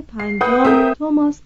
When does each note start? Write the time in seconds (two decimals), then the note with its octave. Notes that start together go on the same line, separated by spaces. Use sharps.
0.20 C7
0.41 B4 F#5 D#6 G6
0.65 C4 A4 A#4 E5 D#6 G6